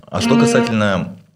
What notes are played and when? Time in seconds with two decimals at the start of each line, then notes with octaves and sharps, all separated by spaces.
0.21 A#3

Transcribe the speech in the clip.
А что касательно